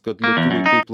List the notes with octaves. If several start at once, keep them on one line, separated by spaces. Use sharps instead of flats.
A#3
E2
F#2
D#4